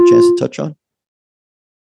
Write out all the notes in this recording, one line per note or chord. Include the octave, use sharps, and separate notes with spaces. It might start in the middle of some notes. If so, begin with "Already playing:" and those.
Already playing: F4